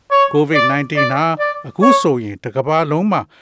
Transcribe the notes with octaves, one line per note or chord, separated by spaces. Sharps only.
C#5
D5
D5
D5
C#5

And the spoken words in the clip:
COVID-19 ဟာ အခုဆိုရင်တစ်ကမ္ဘာလုံးမှာ